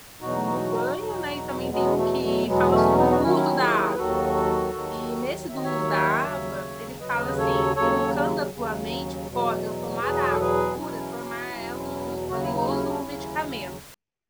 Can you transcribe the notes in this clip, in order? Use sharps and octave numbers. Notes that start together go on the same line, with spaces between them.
E2 B2 F#3 D#4 F#4
E2 B2 F#3
E2 B2 F#3 G#3 B3
F#3 A3
F#3 A3
E2 B2 F#3 G#3 B3
A3 C#4
B3 D#4
F#4
D#2 D#3 F#3 C#4 E4
E4 G#4
B4
D#2 D#3 F#3 F#4 A4
D#2 D#3 F#3
D#2 D#3 F#3 E5
D#5
C#5 E5
D#2 C#3 F#3
D#2 C#3 F#3 B4 D#5
B4
A4 C#5
D#2 C#3 F#3 A4 C#5
D#2 C#3 F#3
E2 B2 F#3
E2 B2 F#3 G#4 B4
A4
G#4 B4
E2 B2 F#3 C#4 E4
E2 B2 F#3
D#2 C#3 F#3 F#4
E4
D#4
C#4 E4
D#2 C#3 F#3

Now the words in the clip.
no banho, né? E também tem um que fala sobre o uso da água. E nesse do uso da água, ele fala assim: educando a tua mente, pode, ao tomar água pura, tornar ela um valioso medicamento